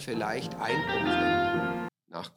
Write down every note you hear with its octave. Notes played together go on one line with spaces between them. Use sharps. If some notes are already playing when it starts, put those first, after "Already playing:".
A#1
A#2 F3
F1 A#4
G4
F2 D#3 A#3
F4
G2
F3 A#3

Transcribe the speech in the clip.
vielleicht 1% nach